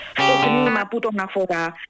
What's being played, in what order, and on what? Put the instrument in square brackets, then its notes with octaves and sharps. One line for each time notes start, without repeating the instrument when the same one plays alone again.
[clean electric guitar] C#3 [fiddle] G4
[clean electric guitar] D3
B3